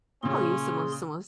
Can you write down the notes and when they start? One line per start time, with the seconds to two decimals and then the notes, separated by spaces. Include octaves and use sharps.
0.23 A#2 C#3 C#4 G#4 C6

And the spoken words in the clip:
到底什么什么？